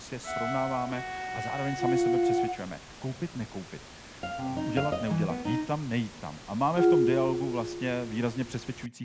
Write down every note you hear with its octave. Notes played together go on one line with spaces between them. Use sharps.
E5 F#5
F#4
F4 F#5
F5
C3
D#4
F5
D#5
E3
B3
D#4
F4 G#4 F#5